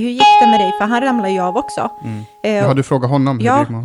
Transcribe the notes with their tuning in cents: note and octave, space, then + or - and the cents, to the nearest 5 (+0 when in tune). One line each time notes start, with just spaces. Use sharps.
G#4 +10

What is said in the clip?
Hur gick det med dig? För han ramlade ju av också. Eh, Ja, du frågar honom hur det Ja, honom.